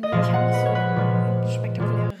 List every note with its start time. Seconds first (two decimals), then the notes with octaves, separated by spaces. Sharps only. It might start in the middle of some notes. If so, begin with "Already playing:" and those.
0.03 D#5
0.12 A#2 F3 G#3 F5
0.33 F#5
0.54 B4
0.66 C#5
0.75 B4
0.96 A#2 F3 G#3
1.80 A#2 F3 G#3